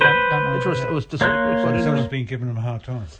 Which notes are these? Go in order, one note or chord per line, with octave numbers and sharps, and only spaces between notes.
B4 C5
A#3 C#5 C6 F#6